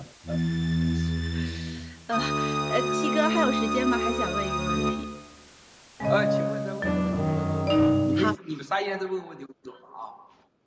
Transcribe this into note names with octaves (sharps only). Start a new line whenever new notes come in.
E2 A6
D2 D#6
C#3 G#3 D#5
E2 F#3 D4
F#2 D#3
G2 C3 D#4 D5